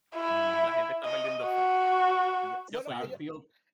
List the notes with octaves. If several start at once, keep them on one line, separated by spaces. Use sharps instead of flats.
E4
D#5
F#4